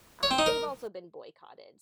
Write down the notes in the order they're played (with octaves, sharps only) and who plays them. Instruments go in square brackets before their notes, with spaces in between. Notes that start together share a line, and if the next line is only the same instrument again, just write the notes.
[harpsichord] C#5
C4
D#4
A#4